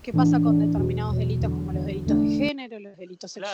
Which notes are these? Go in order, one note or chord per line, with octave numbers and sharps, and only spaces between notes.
A2 E3 D4
A2 E3 D4
E2 B2 F#3
E2 B2 F#3
E2 D3 F#3
E2 D3 F#3
E2 D3 A3 D4